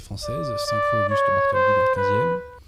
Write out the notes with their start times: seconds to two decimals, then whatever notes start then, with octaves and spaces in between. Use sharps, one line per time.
0.24 D5
0.66 D5
1.10 C#5
1.54 C5
1.96 B4